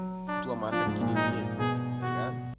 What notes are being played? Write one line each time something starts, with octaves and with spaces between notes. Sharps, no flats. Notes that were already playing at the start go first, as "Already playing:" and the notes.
Already playing: F#3
D4
F3 D4
G#2
A#2
D#4
B2 G#4
F#4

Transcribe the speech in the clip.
tua marca pequenininha, tá ligado?